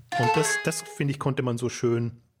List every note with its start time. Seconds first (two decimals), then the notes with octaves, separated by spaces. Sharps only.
0.12 F4
0.23 A4
0.34 A3
0.45 G#4